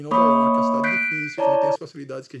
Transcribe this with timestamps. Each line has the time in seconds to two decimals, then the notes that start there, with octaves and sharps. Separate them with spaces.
0.11 A3 A#3 C#5 B5 C#6 D#6
0.84 F#6 G6 B6 C7 D7
1.38 E4 C#5 D5 A5 A#5